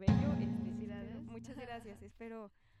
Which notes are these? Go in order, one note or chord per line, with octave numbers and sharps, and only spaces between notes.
F2 A#2 G#3